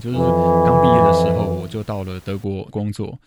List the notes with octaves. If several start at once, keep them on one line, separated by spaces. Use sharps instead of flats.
F2 E3